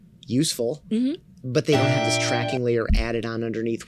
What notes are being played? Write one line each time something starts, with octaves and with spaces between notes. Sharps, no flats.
A#2 D4 E5 G5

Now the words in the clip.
useful. Mm-hmm. But they don't have this tracking layer added on underneath.